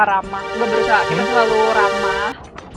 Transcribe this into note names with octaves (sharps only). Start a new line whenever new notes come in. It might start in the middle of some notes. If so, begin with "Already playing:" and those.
G4 A#4 D5